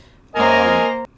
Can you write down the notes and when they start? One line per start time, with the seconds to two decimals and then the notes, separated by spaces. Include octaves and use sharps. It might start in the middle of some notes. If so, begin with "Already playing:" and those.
0.35 A#3 A#4 C5 D#5 G#5 A#5